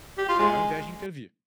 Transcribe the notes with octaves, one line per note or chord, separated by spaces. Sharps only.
G4
F4
G#3